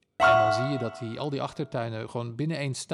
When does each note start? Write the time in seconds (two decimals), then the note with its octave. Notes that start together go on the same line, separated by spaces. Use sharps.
0.20 E5 F#5 C#6 F6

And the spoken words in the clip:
en dan zie je dat die, al die achtertuinen gewoon binnen één,